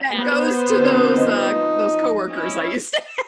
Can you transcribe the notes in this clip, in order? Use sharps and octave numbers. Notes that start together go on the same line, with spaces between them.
B3 C5
B2 D3 C4
F3 D#4 D#5
C#4 E4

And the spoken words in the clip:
that goes to those uh those coworkers I used to